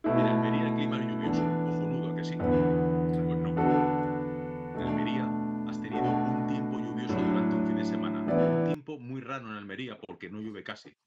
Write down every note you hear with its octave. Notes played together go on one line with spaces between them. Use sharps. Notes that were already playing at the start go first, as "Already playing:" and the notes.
B2 A3 E4
E3 B3 D4 A4
E2 D3 B3
D3 B3 D4 F#4 A4
B2 A3 D4
B2 A3 D4 F#4
A2 F#3 D4
E3 B3 E4 D5